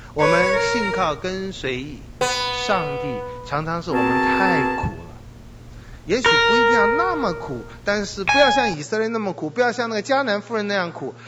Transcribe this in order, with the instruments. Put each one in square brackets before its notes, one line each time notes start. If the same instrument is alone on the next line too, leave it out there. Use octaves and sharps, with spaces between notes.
[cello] B4 C#5
A#4
[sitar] B3
[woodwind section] B3 C4 F#4 G#4 A#4 A5
[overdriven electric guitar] A#4
G#5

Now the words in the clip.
我们信靠跟随上帝，常常是我们太苦了。也许不一定要那么苦，但是不要像以色列那么苦，不要像那个迦南妇人那样苦。